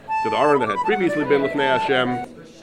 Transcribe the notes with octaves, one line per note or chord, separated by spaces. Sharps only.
A5
B5
A5
D6
B5
A5
F#5
D5
A4
B4
E5
A5
F#5
F#5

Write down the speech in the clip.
So the Aron that had previously been Lefnei Hashem,